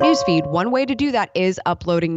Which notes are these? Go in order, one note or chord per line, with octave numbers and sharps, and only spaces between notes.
C#5 F5 C6 C#6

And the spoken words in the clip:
newsfeed, one way to do that is uploading